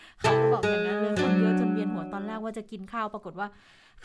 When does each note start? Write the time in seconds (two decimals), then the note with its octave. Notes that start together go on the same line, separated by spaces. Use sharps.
0.24 C3 E4 A4
0.63 G#3
1.17 F#3 D4